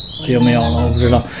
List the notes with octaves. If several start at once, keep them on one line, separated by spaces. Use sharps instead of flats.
D#3
A5
E2 G#5
E5
D#5
D#3 C#5